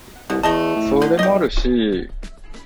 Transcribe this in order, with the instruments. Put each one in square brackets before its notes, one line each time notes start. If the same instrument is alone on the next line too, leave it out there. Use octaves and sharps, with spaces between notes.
[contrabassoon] C2 [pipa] B2
[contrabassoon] E2 [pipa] A3 D#5 A5
[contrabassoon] A2
[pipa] D3
[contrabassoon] B1 [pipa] G4 D#5